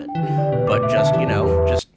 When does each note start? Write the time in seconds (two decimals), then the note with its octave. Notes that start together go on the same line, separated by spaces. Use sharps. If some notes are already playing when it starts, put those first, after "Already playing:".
Already playing: D4
0.08 G5
0.15 E3
0.23 D3 G4
0.38 D5
0.52 B2 B4
0.67 A2 D6
0.83 B2 E5
0.97 D3 A5
1.13 E3 G4
1.28 G2 A5
1.43 E2 B4
1.58 E5